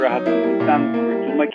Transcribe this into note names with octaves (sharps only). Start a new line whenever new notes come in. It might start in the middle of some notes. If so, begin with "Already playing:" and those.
Already playing: D#4
F#3
A#3 E4
G3
A#2
A#2
A#3
G3
A3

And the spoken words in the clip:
rahatsızlıktan kurtulmak